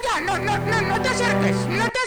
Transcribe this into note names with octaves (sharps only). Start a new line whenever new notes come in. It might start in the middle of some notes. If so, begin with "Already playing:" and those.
E2 B2 G3
B2 G3 E5
D5
B2 A3